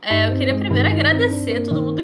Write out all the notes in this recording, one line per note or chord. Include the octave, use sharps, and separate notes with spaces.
G2 D#4
C4
G#3
G2 D#3
D#4
C4
D4
A#3
D#3